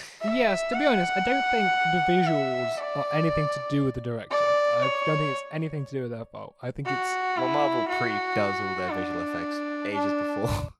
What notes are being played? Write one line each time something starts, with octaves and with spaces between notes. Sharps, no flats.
E5
F#5
E5
D5
D5
C#5
F#4
E4
F#4
D4
D4